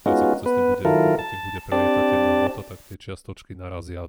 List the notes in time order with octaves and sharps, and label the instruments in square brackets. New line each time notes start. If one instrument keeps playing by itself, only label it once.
[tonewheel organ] G#3 B3 C#4 D#4 F4 F#4
B3 B4
D#3 F#3 E4 F4 A4 A#4
A5
C4 D4 G4 D5 A5